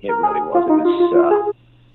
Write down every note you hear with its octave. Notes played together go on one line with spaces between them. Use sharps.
A#4
G#4
F4
D#4
F4
F4
F4
G#4